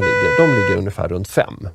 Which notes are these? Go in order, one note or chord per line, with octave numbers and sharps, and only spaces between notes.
B4